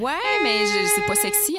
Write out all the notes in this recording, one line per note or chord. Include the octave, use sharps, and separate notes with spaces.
G#4